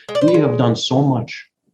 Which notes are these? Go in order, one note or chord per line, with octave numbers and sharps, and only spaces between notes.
G#3
D5
C5
B4
G#3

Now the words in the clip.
we have done so much